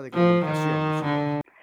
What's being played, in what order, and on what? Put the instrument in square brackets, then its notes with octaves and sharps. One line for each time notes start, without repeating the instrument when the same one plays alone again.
[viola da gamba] F3
D#3
D3